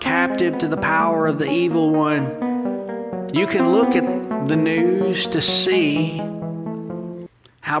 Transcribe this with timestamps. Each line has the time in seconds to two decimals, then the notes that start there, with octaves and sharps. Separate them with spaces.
0.06 C4
0.30 G#3
0.53 B3
0.77 G3
1.00 A3
1.24 E3
1.47 C#4
1.71 A#3
1.94 D#4
2.19 A#3
2.42 B3
2.65 G3
2.89 A#3
3.13 F#3
3.36 E4
3.59 C4
3.83 B3
4.07 F#3
4.31 A3
4.54 E3
4.78 A#3
5.01 F#3
5.25 A#3
5.48 F#3
5.72 G#3
5.96 E3
6.19 G#3
6.42 E3
6.66 A3
6.90 F3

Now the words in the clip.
captive to the power of the evil one. You can look at the news to see how